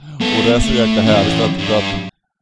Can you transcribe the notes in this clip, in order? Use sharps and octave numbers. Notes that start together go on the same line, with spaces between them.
B3 A4
A2
E3 C#4
G2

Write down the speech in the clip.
Och det är så jäkla härligt för att, för att